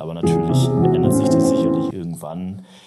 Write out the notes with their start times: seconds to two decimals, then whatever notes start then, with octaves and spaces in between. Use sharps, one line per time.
0.23 E2 G#4
0.49 C3
0.63 G#4
0.77 E2
0.83 F#4
1.03 A2 C4
1.13 C#4
1.24 C4
1.30 E3 C#4
1.44 C4
1.57 E3